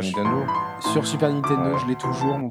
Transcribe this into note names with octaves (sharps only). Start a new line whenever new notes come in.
B5
A1 G2 E3 C6
B5
C6
A1 A2 E3 C6
D2 D3 D6
C6
D2 C3 E3 C6
A5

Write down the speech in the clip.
Nintendo sur Super Nintendo, je l'ai toujours. Mon